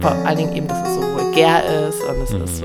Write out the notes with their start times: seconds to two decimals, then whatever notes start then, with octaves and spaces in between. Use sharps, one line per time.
0.03 F2 D3 C#4
0.36 D4
0.69 F4
0.85 F#4
1.02 G#4
1.18 F#4
1.35 F#4
1.68 G#4
2.01 B4